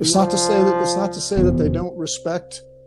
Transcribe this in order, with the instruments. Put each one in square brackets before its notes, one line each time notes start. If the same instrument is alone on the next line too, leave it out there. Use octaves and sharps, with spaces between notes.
[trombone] F3
[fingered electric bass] F1 E2 B2